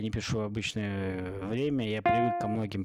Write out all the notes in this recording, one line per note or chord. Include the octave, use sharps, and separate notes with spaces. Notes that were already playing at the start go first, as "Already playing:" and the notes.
F4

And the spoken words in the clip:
не пишу в обычное время. Я привык ко многим